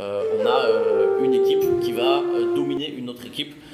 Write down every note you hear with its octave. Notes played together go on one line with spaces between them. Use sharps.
A4
C5
A#4
A4
G4
F4
F4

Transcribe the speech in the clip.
on a une équipe qui va dominer une autre équipe